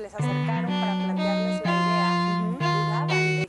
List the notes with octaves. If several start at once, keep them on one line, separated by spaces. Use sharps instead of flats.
D3 B3
D3
D#3
F3
F#3 D4
D#4
F3 F4
D#3 F4
F#4